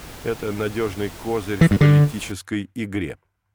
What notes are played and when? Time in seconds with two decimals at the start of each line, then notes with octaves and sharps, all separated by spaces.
1.61 E3
1.71 G2
1.81 D3